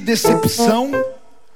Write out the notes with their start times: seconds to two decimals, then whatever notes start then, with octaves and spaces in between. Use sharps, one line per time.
0.24 E3 A4
0.58 A#3
0.93 C5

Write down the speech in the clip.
decepção